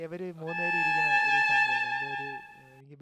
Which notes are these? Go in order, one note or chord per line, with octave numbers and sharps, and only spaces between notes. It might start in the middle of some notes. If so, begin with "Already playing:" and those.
G#5 A5